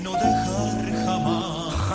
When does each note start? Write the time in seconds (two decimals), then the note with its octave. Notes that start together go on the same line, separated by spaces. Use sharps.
0.14 F5
0.23 A1 F#5
0.57 A2
0.91 A2
1.24 A2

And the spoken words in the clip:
no dejar jamás